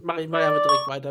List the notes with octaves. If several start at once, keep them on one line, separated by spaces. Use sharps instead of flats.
D5
C#6